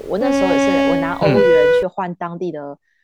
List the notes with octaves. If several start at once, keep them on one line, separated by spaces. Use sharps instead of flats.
C#4
B4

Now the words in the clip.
我那时候也是，我拿欧元去换当地的。